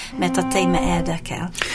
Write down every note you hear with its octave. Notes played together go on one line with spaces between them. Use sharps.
C4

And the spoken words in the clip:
mert a téma érdekel.